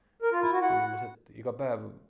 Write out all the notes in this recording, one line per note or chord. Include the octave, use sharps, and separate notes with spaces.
A#4
F4
E4
F#4
F#5